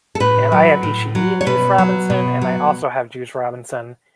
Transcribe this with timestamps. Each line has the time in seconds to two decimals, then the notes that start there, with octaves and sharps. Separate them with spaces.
0.15 A4
0.20 A2 B4
0.52 F#3
0.83 A2
1.15 F#3
1.41 C#5
1.46 B2 B4
1.78 F#3
2.10 B2
2.42 F#3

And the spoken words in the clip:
And I have Ishii and Juice Robinson, and I also have Juice Robinson